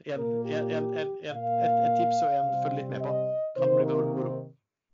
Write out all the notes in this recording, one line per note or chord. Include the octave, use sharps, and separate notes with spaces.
A#2 A#3 A#4
G4
A#2 A#3 F5
C3 G3 C4
D#5
C3 D#3 A#3 C5
A#4
C4